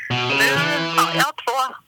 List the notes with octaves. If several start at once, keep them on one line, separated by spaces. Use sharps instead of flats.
B2
C#3
E3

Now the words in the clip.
Så nu, ja, jag har två,